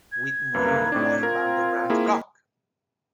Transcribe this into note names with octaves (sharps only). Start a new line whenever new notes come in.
G#6
C2 F#2 A#3 B4
A2 C4 D4 D#4 D5
C4 F4 A#4
A#3 E4 G#4